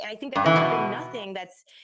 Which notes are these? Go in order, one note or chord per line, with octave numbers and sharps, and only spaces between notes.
G2
E3
B2